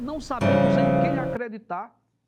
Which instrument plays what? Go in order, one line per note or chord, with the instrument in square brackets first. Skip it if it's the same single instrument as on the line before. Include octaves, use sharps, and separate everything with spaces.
[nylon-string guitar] C#3 E3 F3 G3